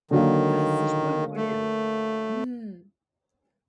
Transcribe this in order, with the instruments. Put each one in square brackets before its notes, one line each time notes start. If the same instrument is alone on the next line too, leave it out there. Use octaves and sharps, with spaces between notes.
[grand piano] D3 F#3 A#3 [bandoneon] D#3
[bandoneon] A3